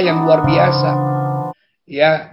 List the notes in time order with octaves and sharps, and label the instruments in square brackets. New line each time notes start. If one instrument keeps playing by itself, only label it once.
[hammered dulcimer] B3 D4 D#4
[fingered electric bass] C#3 E3 [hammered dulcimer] F3 D4 F4